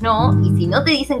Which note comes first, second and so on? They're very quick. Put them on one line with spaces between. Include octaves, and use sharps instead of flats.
D#3 G#2 G3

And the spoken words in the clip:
no. Y si no te dicen